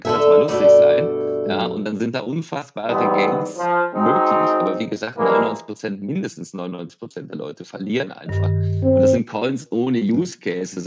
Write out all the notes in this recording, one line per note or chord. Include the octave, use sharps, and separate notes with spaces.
D3 A4 E5
G2 B2 A3 D5
G#2 E3 G3 B3 C4 D#4
F3
F#3 G#3 C4 D#4
E3 F3 G3 G#3 A#3
G2 D#3
C4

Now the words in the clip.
kann das mal lustig sein. Ja, mhm. und dann sind da unfassbare Gains möglich. Aber wie gesagt, 99 Prozent, mindestens 99 Prozent der Leute verlieren einfach. Und das sind Coins ohne Use Cases.